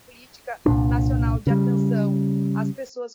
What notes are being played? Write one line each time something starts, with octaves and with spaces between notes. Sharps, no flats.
C2 A#2 D4
C#3 G3